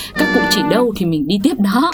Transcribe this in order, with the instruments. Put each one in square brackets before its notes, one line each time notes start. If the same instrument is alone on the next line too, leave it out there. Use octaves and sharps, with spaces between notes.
[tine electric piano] F#3 F4 [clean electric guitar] G3 A#3 B3 [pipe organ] D4 [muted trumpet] D5